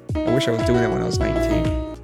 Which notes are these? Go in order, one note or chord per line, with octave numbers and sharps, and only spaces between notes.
D#4
E4
E4
F#4
E4
E4
D#4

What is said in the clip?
I wish I was doing it when I was 19.